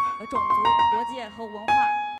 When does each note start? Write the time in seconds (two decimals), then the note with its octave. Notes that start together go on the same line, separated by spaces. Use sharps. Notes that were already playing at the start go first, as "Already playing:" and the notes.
Already playing: C#6
0.35 C6
0.50 C6
0.65 A#5
0.79 A#5
1.68 G#5